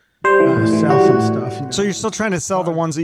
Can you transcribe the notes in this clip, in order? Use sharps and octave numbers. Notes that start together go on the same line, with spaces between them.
G3 C5
E3
A2
E3
G3 F#4
A2